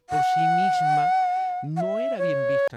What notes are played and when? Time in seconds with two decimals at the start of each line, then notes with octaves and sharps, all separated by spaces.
0.10 F#5
1.77 F#5
1.81 E5
2.18 C#5